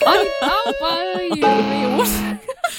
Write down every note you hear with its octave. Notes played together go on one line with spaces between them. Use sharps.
C#5 D5 E5
G#3 E4 A4 C#5 G#5